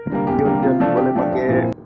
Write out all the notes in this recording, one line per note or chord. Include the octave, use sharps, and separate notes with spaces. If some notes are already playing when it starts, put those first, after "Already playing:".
Already playing: A#4
D3 G3 A#3
E2 G4
D3 G3 A#3
C3 F4
F3 A3 D4
C3 G4
F3 A3 D4
C2
A#2 F3 C4 E4